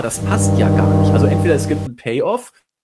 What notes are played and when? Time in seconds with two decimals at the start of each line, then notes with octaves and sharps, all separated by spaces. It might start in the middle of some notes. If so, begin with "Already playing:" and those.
0.17 G2 D#3